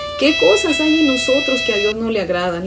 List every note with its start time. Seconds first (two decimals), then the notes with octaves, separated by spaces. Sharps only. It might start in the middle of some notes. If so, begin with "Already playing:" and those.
Already playing: D5
0.24 E5
0.68 E5